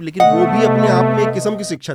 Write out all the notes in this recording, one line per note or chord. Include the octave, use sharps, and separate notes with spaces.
C3 A3 B3 D#5 F#5